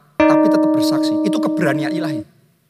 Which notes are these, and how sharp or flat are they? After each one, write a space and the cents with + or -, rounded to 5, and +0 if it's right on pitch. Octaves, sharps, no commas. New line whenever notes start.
D#4 +0 D5 +0